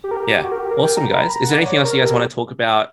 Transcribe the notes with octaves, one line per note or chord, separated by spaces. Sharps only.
G4
A#4
G4
G4
F#4
A#4
G4
A#4
G5
A#5
B5
A#5
A#5
F#5
D5
C#5
A#4
G4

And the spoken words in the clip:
Yeah. Awesome guys. Is there anything else you guys want to talk about?